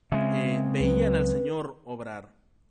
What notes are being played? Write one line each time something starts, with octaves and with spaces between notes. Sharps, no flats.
C#3 G#3 C4 E5
C#2 F#3 B4